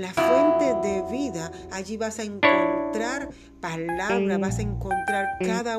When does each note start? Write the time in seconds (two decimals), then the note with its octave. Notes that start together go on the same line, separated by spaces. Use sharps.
0.17 F2 F#3 E4
2.43 D4 E4 C#5
3.89 G#5
4.10 G3
4.49 A#1
4.91 G5
5.08 G5
5.41 F#3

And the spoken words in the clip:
la fuente de vida, allí vas a encontrar palabra, vas a encontrar cada